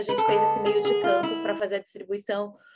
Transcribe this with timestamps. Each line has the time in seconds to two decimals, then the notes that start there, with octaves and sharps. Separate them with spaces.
0.09 B4
0.18 A4
0.28 D3 G#3 B3
0.66 G#4
0.85 G#4
1.04 F4
1.23 E4